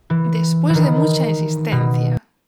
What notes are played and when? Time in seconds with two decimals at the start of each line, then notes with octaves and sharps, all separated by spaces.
0.10 E3
0.70 D#3 E3
1.72 B2